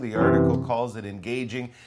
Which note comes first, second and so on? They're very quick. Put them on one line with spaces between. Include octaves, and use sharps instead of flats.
E3 F#2 C3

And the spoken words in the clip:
The article calls it engaging.